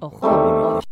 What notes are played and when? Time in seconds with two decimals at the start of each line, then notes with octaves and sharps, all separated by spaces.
0.22 D#3 G3 A3 C4